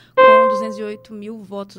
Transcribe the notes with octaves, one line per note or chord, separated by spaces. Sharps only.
C5